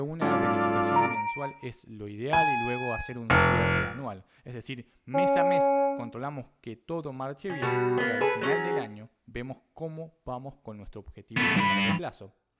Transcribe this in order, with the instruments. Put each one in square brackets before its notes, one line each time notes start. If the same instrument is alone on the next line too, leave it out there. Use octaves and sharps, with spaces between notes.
[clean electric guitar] G#2 F#3 C#4 [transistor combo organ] F4 A4 D5
[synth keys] A#5 D7
[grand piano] G#5
F1
[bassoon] C#4
[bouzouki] C#4
B2 G3 F#4
A#3 B3
G#4 A4 B4
F#3 C#4 G#4
[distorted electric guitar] A3 B3
G2 B5